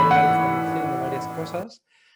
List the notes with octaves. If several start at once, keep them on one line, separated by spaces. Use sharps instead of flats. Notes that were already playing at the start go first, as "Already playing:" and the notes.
Already playing: A2 E3 B5
F#5